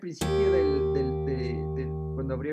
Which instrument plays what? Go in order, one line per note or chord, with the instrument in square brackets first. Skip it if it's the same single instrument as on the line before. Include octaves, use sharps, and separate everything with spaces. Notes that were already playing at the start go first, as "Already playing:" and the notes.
[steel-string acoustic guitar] D#2 G4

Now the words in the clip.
principio del, del, de, cuando abrió